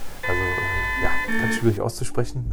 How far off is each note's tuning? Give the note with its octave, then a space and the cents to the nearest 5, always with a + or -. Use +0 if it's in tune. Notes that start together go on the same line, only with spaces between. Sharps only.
B4 +45 A5 +0
A3 +40 A4 -10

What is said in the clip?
Also äh, ja, ganz schwierig auszusprechen.